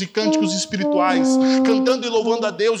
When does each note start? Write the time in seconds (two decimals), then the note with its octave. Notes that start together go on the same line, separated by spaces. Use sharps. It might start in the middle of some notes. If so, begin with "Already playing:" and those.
0.23 D#4
0.80 D4
1.08 C4
2.21 A#3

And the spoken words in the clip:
e cânticos espirituais, cantando e louvando a Deus